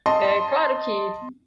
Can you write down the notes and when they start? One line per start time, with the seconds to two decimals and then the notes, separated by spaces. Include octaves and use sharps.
0.06 D#5 A5 C6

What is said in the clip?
É claro que,